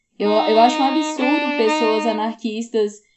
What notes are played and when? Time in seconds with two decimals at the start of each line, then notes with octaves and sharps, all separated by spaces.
0.22 D#4
1.18 D4
1.66 D#4